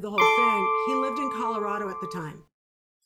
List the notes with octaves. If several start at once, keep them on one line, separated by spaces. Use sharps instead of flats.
A4 C6 D6